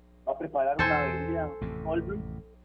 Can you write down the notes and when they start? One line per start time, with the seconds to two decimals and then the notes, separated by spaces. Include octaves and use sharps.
0.79 E2 B2 E3 A4 C5 G#5
1.61 A1 F2 C3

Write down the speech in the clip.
va a preparar una bebida, un cold brew,